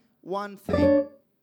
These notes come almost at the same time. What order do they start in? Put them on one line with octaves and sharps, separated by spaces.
E5 D5 D4 C#5